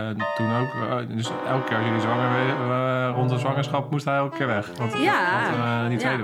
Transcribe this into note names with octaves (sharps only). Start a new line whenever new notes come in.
D5 E5 A#5 C6 D#6 A6 A#6
E3 F#3 B3 C4 D4 D#4
B2 D3
E4
G#2
F2
A3
G#4
C#4
E4
D#2
B3
D#4
F3
D#2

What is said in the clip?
toen ook... dus elke keer als jullie zwanger werden, rond de zwangerschap, moest hij elke keer weg. Want, Ja. want die tweede Ja.